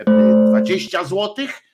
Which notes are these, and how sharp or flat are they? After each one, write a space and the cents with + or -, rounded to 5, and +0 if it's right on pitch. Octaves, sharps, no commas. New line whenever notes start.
A3 -30 C5 +0